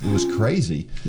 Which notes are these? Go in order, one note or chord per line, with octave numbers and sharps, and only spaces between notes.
C4 C#4 F4